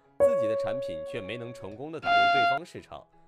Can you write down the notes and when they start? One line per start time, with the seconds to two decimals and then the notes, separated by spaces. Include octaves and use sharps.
0.20 C#5
2.06 F5